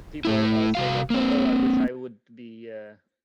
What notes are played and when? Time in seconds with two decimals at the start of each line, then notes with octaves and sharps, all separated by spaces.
0.25 A2 A3 E4
0.75 C3 F#4 F5
1.10 A#3 C4